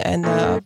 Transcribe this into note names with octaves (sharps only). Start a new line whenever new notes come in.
A#2 A3 D#4